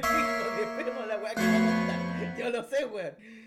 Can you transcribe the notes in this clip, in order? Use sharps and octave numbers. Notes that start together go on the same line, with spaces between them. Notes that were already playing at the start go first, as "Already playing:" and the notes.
A#3 C#5 E5 C6
F2 A3 B3 F#4 C5 C#5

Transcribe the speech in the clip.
Hijo de perro, la weá que va a contar. Yo lo sé, weón.